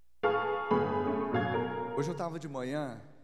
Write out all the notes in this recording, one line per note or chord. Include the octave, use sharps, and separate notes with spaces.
G#4 B4 F5 A5 C#6 F6
G1 B3 G#4 B5
A3 C#4 G#4
F#2 B2 F5 G#6
A#4